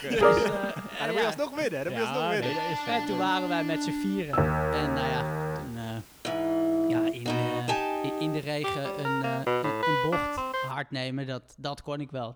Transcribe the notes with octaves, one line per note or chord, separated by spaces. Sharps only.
G#4 A#4 D5
D4 A5
D#2 E6
G#2 E3
B2 D#4 F#4
D#4 G4 G#5 A5
G4
G3
A#4
A#3
B2
A2
B4
D4
C4
C5